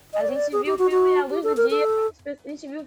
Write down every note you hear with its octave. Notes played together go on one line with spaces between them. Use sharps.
D#5
D5
C#5
D5
G#4
G4
F#4
F#4
G4
A4
A#4
A4